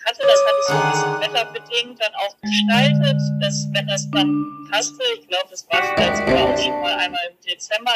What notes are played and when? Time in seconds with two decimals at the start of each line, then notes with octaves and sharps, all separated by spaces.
0.23 C#5 D6 D#6
0.68 D3 D#3 G#4 F#5
2.43 G#3
2.74 D3
4.13 D4
5.73 F#4 G4 D5 F#5
5.97 D#3 G#3
6.28 D#2 C3 C4 D4 F5 A5